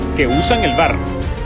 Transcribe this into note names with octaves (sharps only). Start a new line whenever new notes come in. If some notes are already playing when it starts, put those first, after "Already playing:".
Already playing: C3 F#3 A#3 C#4 F4
F5
C#3 F#3 C#4 F4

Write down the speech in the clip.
que usan el VAR